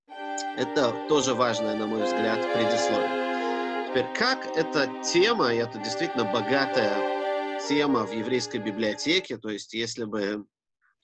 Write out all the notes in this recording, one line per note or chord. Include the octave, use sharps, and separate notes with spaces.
D4 G4 G5
A#4
C5
D5
C4 F4 G#4 C5
D5
C5
A#4
C4 D#4 G4 C5
D4 G4
C5
D5
D4 G#4 A#4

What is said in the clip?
Это тоже важное, на мой взгляд, предисловие. Теперь, как эта тема, и это действительно богатая тема в еврейской библиотеке, то есть если бы